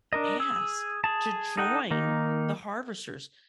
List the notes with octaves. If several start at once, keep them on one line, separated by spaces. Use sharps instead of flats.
D4 A#4 D#5
G#4 E6
G#4 A5
D#4 A4 D#5 F#5 G5
D#3 A#3 D#4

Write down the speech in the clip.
asked to join the harvesters.